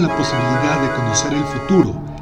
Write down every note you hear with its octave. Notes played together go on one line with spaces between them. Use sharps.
C#4 E4 G#4 G#5
A#5
F#5
G#5
B4
A#4
B4
C#5
C#4 G#4 F#5
G#5